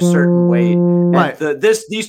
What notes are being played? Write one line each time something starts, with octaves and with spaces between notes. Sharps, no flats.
F3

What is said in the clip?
certain weight. Right. the, this these